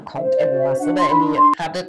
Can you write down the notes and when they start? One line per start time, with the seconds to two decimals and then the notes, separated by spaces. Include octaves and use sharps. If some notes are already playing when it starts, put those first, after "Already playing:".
0.15 E5
0.21 C5
0.36 D5
0.51 F#4
0.58 E5
0.78 D4 F#5
0.98 C6
1.07 D4 B5
1.36 D4 C6